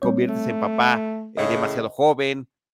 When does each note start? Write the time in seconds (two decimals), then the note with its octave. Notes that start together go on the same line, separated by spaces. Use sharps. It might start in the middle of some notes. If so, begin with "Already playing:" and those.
0.02 G3 C4 C#5
0.29 A3
1.37 A2 C#3 D#5